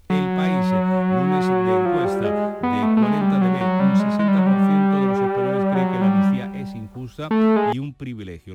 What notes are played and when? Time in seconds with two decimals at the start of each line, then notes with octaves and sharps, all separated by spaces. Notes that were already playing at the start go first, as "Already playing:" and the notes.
0.10 F#3
1.85 F3
2.05 G3
2.24 G#3
2.63 B3
2.83 A3
2.97 A3
3.02 G#3
3.21 G3
3.41 F#3
3.61 F#3
3.80 G3
3.99 G#3
4.19 G#3
4.28 G3
4.38 F#3
4.47 G3
5.75 F#3
6.01 G3
7.31 A3
7.56 G#3